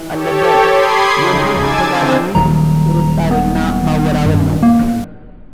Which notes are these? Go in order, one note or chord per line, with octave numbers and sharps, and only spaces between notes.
G4 A4 C#5
B5 C6 D6 D#6 G#6 C7
C#3 D#4
G#5 A5 D6 E6 G#6 A6
D3 C4 C5
D#1 D#3 F#3 A#5
B3
G2
A#3